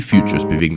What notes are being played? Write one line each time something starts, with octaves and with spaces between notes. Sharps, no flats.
G#2
G3